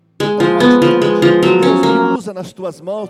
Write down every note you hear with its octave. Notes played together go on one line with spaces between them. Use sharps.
G#3
F3
B3
F3
G#3
F3
F#3
C#4
A#3